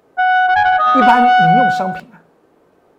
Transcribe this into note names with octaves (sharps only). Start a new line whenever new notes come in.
F#5
F#5
G#5
F#5
D#5
F#5
F#5
F#5